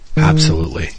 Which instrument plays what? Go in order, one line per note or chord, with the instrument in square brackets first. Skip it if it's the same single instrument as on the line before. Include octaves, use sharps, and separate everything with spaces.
[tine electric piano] D#3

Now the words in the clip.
absolutely.